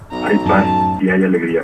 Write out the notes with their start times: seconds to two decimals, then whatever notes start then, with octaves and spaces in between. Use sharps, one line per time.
0.12 B1 A#5
0.45 F#2 A2 F#3 A5